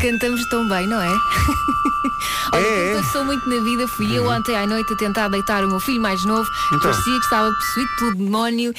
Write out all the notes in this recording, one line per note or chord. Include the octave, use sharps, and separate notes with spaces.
E7
G6
F6
E6
E6
D6
E6
E6
D6
F6
G6
G6
E6
F6
A6
D6
E6
D6
E6
F6
D6
F6
E6
G6
A6
G6
A6
B6
D7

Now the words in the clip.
Cantamos tão bem, não é? Olha, É, quem é. passou muito na vida fui eu ontem à noite a tentar deitar o meu filho mais novo. Então? Parecia que estava possuído pelo demónio.